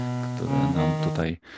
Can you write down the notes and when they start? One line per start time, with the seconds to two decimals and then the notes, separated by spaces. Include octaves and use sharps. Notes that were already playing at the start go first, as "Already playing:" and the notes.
Already playing: B2
0.48 C#3
0.76 D#3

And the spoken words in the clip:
który nam tutaj